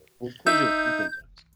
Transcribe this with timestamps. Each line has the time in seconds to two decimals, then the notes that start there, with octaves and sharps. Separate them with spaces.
0.47 D#4 E5 G6